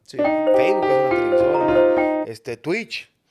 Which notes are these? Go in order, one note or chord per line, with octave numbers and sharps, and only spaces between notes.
D4
D#4 G5
C5
G4
A#5
G4
C5
F4 G5
C5
F4
A#5
D#4
F4
C5
D#4 G5